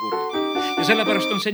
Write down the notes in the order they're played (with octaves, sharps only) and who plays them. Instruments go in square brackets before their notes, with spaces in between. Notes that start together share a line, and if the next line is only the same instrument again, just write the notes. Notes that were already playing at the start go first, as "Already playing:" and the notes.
Already playing: [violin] C6
[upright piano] F#4 A4
[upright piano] D#4 G4 [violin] D6
[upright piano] D4 F#4
D4 F#4
C4 D#4